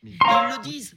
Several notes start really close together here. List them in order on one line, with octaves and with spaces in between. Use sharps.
C6 A#5 F5 C#5 E6